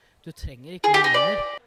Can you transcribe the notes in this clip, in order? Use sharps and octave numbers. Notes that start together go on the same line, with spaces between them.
G#4
G4
D#4
D5